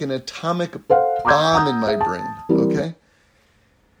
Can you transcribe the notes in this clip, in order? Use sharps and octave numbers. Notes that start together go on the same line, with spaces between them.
A4 C5 F5 F#5
A#5 C6 D6 E6 G6 G#6
F#5 A#5 D#6 G6
G#4 E5
A5
E3 G3 C4 E4 A#4